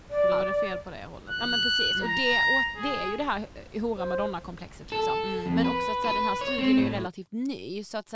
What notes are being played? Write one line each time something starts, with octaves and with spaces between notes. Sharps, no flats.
D5
F#6
A#5
G#4
C5
A4
F2
B4
B4
C#5
C4
A2